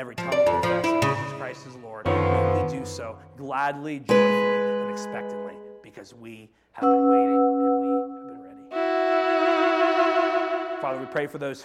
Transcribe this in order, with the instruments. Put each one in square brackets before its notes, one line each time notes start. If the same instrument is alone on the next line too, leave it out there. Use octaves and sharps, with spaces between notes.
[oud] F3
D5
F2
F3
E4
C#3
[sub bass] F#2 [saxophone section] D3 F3 [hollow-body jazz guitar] D#3 C#5 [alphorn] B3
[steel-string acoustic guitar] G#3 B4
[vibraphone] C#4 B4 F#5 E6
[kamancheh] E4 F#4